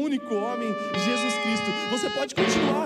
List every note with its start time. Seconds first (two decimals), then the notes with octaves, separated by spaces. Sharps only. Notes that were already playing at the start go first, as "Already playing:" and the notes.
0.18 D5
0.94 G#4
2.38 F3 F#3 A3 A#3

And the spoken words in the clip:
único homem, Jesus Cristo. Você pode continuar a